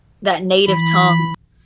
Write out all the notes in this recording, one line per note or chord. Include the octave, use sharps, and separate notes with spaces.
E3 B5